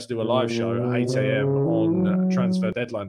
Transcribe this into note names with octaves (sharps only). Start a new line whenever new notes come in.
A#2
A#2
B2
C3
C#3
E3
F#3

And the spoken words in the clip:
to do a live show at 8 a.m. on transfer deadline